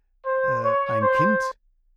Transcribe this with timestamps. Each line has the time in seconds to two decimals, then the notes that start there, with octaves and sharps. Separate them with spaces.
0.25 C5
0.63 C#5
1.02 C5